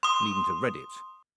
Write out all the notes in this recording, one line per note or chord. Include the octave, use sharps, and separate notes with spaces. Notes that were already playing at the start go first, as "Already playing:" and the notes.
C6 D#6